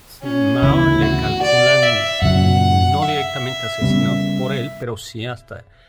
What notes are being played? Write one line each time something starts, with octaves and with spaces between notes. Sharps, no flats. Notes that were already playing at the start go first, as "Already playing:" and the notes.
C#4
D2 C#3 E3 B3 E4
F#4
D5
E5
F#2 C#3 F#3 C#4 F#5
E5
C#3 G3 B3